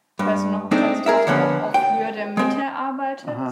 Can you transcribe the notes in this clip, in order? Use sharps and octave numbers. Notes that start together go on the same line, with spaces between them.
G2
G#3 A3 C4 D4 D#4
G#4 A#4 E5
D3 F3 B3 C#4
G5
G#3 C4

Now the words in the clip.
bei so einer Hochzeitstorte auch auf Höhe der Mitte arbeitet, Aha.